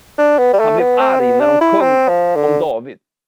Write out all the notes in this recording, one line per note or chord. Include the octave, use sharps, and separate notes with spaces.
D4
B3
G3
A3
B3
C4
B3
D4
E4
C4
F3
D3